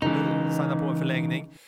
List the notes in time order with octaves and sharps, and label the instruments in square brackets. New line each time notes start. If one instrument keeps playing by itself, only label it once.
[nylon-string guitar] C#3 G#3 [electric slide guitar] E3 D#4